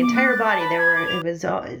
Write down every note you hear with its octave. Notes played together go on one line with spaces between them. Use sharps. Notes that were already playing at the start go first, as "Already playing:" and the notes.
D6
F#6
A6
A5
B5
G#6
D6
F7